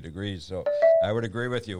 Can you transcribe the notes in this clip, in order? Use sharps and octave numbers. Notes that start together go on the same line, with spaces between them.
D5
E5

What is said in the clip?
degrees. So I would agree with you.